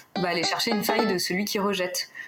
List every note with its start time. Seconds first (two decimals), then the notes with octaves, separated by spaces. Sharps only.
0.16 G4
0.43 G4
0.71 G#4
0.89 G#4
0.99 A4